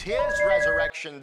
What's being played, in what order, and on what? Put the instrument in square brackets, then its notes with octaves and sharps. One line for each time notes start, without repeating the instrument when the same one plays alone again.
[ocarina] D#5
[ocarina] D5 [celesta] B5
[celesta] G#6
[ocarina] D5 [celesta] C7
[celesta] B6
[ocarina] D5 [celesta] G#6